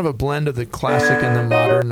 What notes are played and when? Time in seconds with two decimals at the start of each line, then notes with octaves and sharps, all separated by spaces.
0.87 D3 B3
1.03 G#6
1.51 D#4 F#4 C#5 D#5
1.66 G4 C#5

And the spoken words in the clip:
of a blend of the classic and the modern,